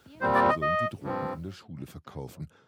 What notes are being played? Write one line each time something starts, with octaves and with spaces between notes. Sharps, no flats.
A#2 G3 C4 C5
D5
D#5
D#5
G2 F3 C4